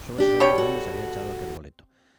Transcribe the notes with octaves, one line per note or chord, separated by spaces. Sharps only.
D4 G4
B2 C#5 G5
F#4 A4